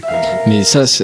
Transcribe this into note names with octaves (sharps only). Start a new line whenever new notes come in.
E5
F5
A#4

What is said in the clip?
Quoi. Mais ça,